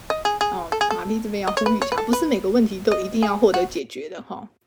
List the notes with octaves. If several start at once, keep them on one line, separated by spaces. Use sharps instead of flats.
D#5
G#4
G#4
A4
G#4
A4
D#5
C#5
B4
C#5
B4
A4
B4
D#5
G#4
F#4